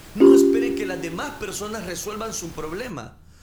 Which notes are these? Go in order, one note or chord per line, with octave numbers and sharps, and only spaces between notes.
C#4 F4 G4